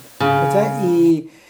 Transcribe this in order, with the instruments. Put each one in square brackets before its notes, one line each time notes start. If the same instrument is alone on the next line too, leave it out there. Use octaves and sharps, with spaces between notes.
[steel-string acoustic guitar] C#3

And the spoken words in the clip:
relación. ¿Cachai? Y,